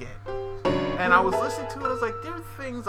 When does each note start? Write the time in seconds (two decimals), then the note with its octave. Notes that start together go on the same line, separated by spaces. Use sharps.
0.26 G4 C5
0.65 G#1 C#3 F#3 D4 C#5
1.04 A#3 C4
1.31 G#4 A#4 B4 E5 A5
1.81 A#4 E6